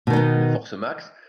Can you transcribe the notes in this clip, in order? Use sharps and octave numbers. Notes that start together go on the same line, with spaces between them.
B2 D#3 B3 D#4